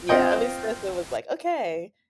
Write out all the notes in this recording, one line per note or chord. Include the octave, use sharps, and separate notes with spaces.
C4 F4 D#5 G5